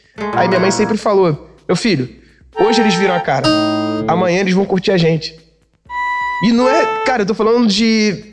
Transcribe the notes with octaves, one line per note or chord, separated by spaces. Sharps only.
G#3 A3
A#2 G3 A#3
E4 F#4 C5 C#5
A#3 C#6
A4 G5 A#5
A2 D#4
B5
A4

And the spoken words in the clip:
Aí minha mãe sempre falou, meu filho, hoje eles viram a cara, amanhã eles vão curtir a gente. E não é. Cara, eu tô falando de.